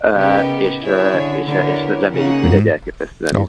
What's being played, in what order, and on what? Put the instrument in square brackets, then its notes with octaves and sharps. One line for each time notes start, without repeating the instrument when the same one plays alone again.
[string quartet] C#3 [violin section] B3 D#4 G4 A#4
[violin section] C#4 E4 G#4 C#5 E5
[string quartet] D3
[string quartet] D3 [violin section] B3 E4 G4 A#4 C#5
[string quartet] C#3 [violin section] A#3 D#4 G#4 C#5 F#5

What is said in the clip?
és, és, és reméljük, hogy mm-hmm. egy elképesztően okay.